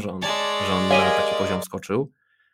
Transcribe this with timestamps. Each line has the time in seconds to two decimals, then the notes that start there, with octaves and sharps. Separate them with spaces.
0.22 G#3 C#5 D5 A5
0.90 G4 A#4 C#5 D#5 F5 G#5